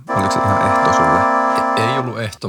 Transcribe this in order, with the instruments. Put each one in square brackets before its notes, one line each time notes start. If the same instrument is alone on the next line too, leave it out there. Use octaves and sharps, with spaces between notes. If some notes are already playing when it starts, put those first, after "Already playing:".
[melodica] A#3 C4 E4 D5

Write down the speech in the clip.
oliko se ihan ehto sulle? E- ei ollut ehto,